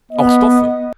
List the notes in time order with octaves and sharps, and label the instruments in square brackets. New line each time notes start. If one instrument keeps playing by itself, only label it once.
[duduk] B3 [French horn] D#5